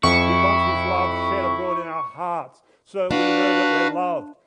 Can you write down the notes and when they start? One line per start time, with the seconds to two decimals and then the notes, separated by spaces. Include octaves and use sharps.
0.03 F2 E4 C#6
3.11 D4 F#4 B4 F5